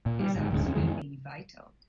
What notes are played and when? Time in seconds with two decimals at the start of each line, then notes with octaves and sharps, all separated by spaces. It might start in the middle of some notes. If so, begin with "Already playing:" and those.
0.06 A#2
0.20 G3
0.36 G1 G#2
0.51 D1 D2 G#2 C#3
0.63 F2 C#3
0.75 F2 D#3 E3 G#3